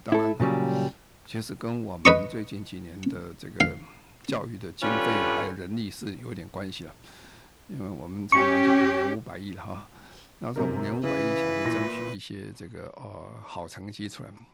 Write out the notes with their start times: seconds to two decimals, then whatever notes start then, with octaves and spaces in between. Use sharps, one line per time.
0.12 E4 A4
0.40 A#2 C#3 F#3 G3
2.05 B4 D#5 C#6
3.60 F5
4.82 D3 G3 C#4 F4 B4
8.32 C#4 G4 C#6
10.56 F#2 C3 A#4
11.04 C#3 E3 B4
11.65 A#2 E4 A#6